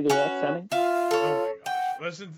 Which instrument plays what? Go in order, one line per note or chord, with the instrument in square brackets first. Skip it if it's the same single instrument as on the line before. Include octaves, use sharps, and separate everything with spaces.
[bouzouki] C#4 F#4 B4
[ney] F4 [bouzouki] E5 F5
[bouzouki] A4 C#5
[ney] F#5 [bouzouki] G5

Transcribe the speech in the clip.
the Axe Henning? Oh my gosh! Listen,